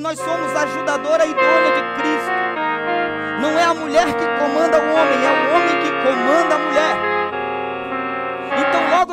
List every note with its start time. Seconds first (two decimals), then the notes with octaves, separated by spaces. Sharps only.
0.18 C#3 F#3 C4 C5
1.37 A#2 F3 C4 C5
1.97 A#4
2.26 F#4
2.56 G#2 D#3 A#3 D#4
2.85 F4
3.16 D#4
3.45 C#4
3.75 F#2 D#3 A#3
4.34 C4
4.93 C#3 F3 A#3 C#4
5.24 D#4
5.53 F4
6.13 G#2 F3 G#3 C4 F#4
6.72 G#4
7.02 G#4
7.31 C3 F#3 A#3 G#4
7.91 C4
8.50 F#2 D#3 F#3 C4 C#4